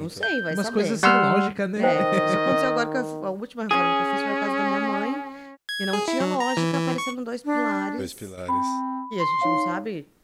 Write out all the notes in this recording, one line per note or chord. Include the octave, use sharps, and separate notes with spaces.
G6
G3 F#5 C6 E6 F6
D#3 C5 D#5 G5
C#4 G#4
G#6
G#4
E4
F#3
A#5
E3
E3
C#6
D4
C4 B5
C6
D#4 C#5 F5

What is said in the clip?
não sei, vai Umas saber. coisas sem lógica, né? É, isso aconteceu agora que a última reforma que eu fiz foi a casa da minha mãe e não tinha lógica, apareceram dois pilares. Dois pilares. E a gente não sabe,